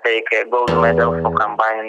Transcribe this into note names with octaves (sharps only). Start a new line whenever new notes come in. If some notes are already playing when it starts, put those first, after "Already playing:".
E2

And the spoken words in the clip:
take a gold medal for combined